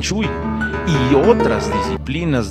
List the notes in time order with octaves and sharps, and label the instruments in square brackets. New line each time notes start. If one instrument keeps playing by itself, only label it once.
[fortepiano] E2
A2
F#6
E2
E2
C3
A3
A#4
G#1
B4
D#2